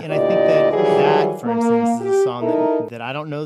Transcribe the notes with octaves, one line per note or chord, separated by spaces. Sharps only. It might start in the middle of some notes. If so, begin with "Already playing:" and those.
D2 A#2 E4 G4 D5 D#5
D#3 E3 F#3 G3 G4 G#4
A#3
G4
D#4 E4 A4 A#4